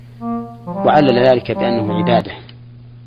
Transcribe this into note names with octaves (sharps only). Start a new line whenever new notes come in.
A#3
F3
G3
G3
F3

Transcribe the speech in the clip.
وعلل ذلك بأنه عبادة